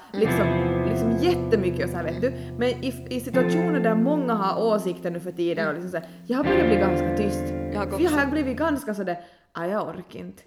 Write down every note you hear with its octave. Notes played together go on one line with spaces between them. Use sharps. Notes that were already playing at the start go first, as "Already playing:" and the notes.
E2 C3 F3 B3 E4
F3 C4 F4 A4
E2 D3 G3 C4 F4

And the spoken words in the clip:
Mm. liksom liksom jättemycket och så här vet du. Men i, i situationer där många har åsikter nu för tiden och liksom så här, jag har börjat bli ganska tyst. Jag har För jag har blivit ganska sådär, ah, jag orkar inte.